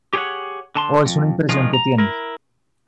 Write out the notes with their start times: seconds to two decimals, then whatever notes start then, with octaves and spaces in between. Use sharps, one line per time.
0.13 G4 G#4 C5 C#5 F#5
0.75 D3 A5 C6
1.06 F2
1.49 F2 D#3 F3 G#3 D4 F4
1.73 A#5
1.98 E4 A#4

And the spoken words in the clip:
¿O es una impresión que tienes?